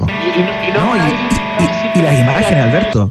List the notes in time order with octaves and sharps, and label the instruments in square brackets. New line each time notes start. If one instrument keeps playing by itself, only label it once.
[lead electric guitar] G3 A3